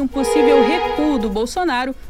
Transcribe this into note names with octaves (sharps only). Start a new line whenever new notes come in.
B3 G#4 A#4